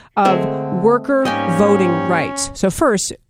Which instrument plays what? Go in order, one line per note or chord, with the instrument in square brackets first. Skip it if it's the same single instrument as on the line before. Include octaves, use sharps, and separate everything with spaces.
[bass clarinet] D3 [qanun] G#3 A3 C4
[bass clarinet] G#2 [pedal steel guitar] G3 A#3 G4 [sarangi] C#4 [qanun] D#5 G5 G#5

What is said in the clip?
of worker voting rights. So, first,